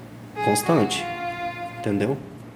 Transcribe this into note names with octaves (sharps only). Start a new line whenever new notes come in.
G#4
F#4
F4